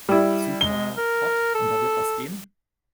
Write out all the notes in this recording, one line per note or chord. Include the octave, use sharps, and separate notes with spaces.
G3 E4
G#3 G7
A#4
A4